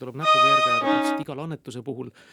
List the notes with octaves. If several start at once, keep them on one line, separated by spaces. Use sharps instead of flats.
D#5 D#6
C#4 D#4